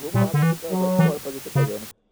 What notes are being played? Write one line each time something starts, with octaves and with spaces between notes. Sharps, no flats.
A#2 G3
D3
E3
F#3
E3
C#3